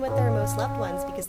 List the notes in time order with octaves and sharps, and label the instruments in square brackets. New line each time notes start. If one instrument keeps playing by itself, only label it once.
[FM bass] A2 [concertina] C#4 [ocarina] C#5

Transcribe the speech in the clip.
with their most loved ones because